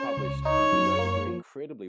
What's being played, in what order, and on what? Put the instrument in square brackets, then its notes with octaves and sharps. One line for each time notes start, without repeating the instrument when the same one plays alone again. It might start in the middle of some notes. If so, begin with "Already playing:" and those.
Already playing: [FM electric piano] C#4 [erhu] C#5
[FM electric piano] C#2
[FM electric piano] D#4 [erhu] C#5
[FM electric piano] F#2
A#3
F3